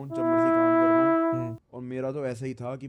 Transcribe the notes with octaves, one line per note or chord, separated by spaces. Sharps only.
E4